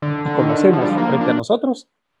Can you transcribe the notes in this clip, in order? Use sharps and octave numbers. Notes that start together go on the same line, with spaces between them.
D3
D3
D#3
D3
F3
G3
F3
A#3
D4